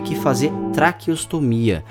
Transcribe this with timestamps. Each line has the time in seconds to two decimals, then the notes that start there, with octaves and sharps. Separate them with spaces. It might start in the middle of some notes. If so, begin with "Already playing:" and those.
Already playing: A2 G3
0.19 G3
0.48 A2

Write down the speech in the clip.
que fazer traqueostomia,